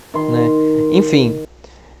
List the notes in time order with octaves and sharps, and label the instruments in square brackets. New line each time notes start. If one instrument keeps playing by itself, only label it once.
[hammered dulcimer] D#3 C6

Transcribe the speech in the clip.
Né? Enfim.